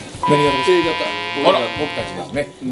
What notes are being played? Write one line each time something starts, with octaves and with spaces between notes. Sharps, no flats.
F3 B5